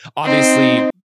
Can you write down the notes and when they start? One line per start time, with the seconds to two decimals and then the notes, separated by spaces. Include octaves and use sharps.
0.25 C4 D#4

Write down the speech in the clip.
obviously,